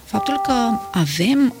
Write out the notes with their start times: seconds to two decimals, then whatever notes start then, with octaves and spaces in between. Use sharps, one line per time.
0.14 G4